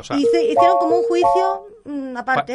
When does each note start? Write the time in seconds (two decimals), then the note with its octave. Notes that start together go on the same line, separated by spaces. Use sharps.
0.23 A#4
0.56 C#5 F5 A5 C#6
0.90 A#4
1.22 C#5 F5 A5 C#6